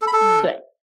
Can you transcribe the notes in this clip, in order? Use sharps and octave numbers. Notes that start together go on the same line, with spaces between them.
A4
B5
A4